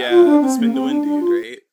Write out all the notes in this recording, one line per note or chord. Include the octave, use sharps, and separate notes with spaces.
F4
D4
C4
A#3
C4
D4
D4
F4